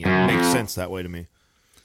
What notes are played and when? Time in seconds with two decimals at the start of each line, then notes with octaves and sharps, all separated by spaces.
0.05 F#2
0.28 F2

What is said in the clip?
Mm-hmm. it. Makes sense that way to me.